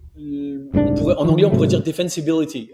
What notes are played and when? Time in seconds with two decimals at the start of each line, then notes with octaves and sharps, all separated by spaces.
0.74 F#1 C2 G#2 D4
1.25 D#3 F3
1.52 G#2 C3 F#3 A3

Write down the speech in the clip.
euh, on pourrait, en anglais, on pourrait dire defensibility.